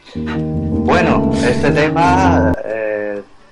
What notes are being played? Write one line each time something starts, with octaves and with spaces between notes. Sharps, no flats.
D#2
D#3
F1
D#2
A3
C#2
C#3
C#3
D#3
C#4
F2
F2